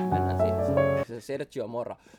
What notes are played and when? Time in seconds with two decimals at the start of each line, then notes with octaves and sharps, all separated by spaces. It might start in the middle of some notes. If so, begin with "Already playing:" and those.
Already playing: F#3 G#5
0.12 F#2 F#5
0.40 A3 E5
0.59 D5
0.68 C#3
0.77 C#5